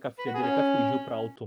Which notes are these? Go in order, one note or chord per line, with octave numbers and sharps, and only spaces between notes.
B4
F#4
G#4
C#4